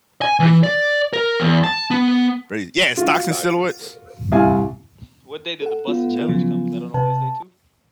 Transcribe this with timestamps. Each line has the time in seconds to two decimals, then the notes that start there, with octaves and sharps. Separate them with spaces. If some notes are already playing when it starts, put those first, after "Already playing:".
0.22 G#5
0.40 E3
0.63 D5
1.13 A#4
1.40 E2
1.64 A5
1.91 B3
2.97 F4 F#4
4.32 C2 C3 E4 F5 G#5
5.62 A4 F#5
5.87 B3 F4
6.28 C#3 F3 F#3
6.94 C3 B4 A5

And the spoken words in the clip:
Crazy. Crazy. Yeah, stocks and silhouettes. What day did the Buss It Yeah. challenge come? Was that on a Wednesday too?